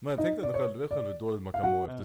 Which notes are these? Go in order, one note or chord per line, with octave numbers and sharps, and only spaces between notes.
D#4 D#5
D5
C#5
D5
F5
F#4 F#5